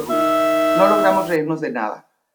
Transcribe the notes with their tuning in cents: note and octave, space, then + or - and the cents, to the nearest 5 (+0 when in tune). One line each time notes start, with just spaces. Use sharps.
D#3 +0 E5 +0